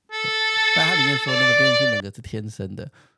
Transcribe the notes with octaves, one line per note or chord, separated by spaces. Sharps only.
A4
D5